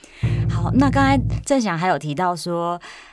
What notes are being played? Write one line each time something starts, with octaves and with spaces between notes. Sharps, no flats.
A#1 G#2 D#3 F3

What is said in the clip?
好，那刚才正翔还有提到说，